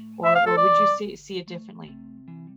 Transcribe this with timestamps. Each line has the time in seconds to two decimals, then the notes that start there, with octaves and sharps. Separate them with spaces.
0.24 E5
0.35 F5
0.46 A4
0.57 D5